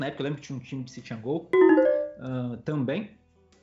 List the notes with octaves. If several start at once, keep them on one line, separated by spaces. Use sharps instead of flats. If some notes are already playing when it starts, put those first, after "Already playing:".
F#4
E4
D#4
C5
D5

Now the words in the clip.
Na época eu lembro que tinha um time de City and Go uh, também,